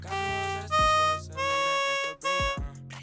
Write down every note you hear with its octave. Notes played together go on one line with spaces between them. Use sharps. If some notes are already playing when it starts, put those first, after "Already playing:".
G4
D#5
C#5
C#5